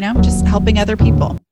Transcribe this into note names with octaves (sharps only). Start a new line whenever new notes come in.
D1 D#2 F#3
D#2 A2 D3